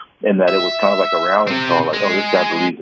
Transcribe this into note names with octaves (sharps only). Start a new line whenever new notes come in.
E5
C3 C4
G#3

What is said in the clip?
in that it was kind of like a rallying call, like, oh, this guy believes